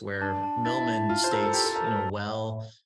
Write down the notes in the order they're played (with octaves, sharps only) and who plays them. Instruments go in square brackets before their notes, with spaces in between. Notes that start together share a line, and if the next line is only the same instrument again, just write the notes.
[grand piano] D4 [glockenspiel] A5
[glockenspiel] A5
[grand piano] E4 [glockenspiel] A6
[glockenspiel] A5
[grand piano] F4 [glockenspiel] A5
[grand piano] C5
[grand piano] A#4 [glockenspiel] E6
[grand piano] A4
[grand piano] G4 [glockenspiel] A6
[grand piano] A4
[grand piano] A#4 [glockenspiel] A5
[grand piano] A#4